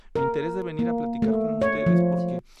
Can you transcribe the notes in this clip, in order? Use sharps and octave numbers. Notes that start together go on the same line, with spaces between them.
A#4
A#3
A3
C#5
F3